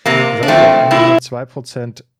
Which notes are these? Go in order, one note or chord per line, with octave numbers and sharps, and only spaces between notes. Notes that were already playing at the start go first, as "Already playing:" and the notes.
C3 A#3
D4
F3 A3 C4
A#2 E4